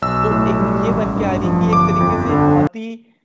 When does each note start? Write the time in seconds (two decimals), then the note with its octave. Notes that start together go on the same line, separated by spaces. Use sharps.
0.02 B1 E6
0.31 A2
0.59 G3
0.88 A1
1.16 G2
1.44 F3
1.72 G1 D6
2.00 F2
2.29 D3